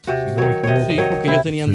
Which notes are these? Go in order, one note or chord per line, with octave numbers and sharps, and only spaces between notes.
C3 F#4
D#3 F#3 C#5
C3 C#5 D#5
D#5
D#3 F#3 C#5
C3 E4